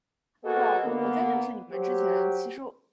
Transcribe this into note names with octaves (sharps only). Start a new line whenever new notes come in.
A#3 B3 F#4 G#4 A4 D#5
D3 A#3 B3
F#3 G4 C5